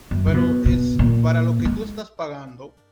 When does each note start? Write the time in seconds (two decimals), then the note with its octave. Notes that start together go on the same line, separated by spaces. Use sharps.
0.11 F#2
0.26 D3
0.34 B2
0.66 B2
0.99 A#2
1.65 G#3